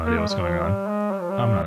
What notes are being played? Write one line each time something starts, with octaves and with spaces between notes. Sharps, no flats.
A#3
G#3
G3
F3
G3
G#3
G3
F3
G3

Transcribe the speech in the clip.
idea what's going on. I'm not